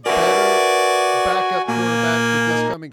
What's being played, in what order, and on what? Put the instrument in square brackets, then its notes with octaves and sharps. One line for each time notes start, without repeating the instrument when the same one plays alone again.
[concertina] F#4 G#5 [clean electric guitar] A#4 B4 E5 [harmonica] D5
[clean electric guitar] A#2 [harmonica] A#3 [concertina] G#5
[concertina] D#4 A#4 G#5